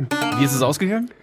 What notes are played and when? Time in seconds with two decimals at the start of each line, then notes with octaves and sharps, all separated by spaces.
0.11 D4
0.21 A#3
0.32 B3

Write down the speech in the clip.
Wie ist es ausgegangen?